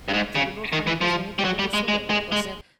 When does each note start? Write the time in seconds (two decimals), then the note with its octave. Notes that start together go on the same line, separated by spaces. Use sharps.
0.08 G2
0.14 G#2
0.35 C#3
0.73 D#3
0.87 E3
1.01 F3
1.39 G3
1.45 F#3
1.59 G3
1.74 G#3
1.88 G#3
2.10 G#3
2.32 G#3